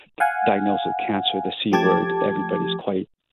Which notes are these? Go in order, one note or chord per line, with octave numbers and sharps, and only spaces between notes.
F5 F#5 G#5
F3 A3 G4 A5 D6 G#6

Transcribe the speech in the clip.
diagnosed with cancer, the C word, everybody's quite